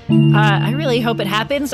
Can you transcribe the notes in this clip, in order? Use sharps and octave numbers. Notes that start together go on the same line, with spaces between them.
D3 A3 E4 F7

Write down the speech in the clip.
uh, I really hope it happens.